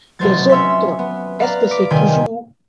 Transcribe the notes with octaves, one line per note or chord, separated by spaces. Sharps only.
F1 B1 F#3 C5 G#6 A6
C#4 E5 C6 B6
B3
B4 D5 F5 A#5
D6 B6 D7
D#1 C3 D#3 G5 G#5 B6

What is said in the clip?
des autres, est-ce que c'est toujours